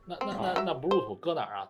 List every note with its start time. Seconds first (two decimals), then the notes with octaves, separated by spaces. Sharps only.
0.21 C4
0.56 F#3 E5
0.91 C5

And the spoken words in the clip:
那那那那不入土搁哪儿啊？